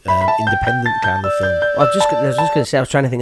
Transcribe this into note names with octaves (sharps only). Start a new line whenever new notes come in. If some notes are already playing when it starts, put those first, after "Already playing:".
E5 B5
B5
A5
E5
G5 G6
G6
A5 A6
G6
D5 E6
G6
G6
E6
A5
A5